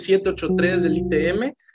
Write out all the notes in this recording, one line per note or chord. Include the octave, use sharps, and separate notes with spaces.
C2
F#3 F#4
C3
F4
C2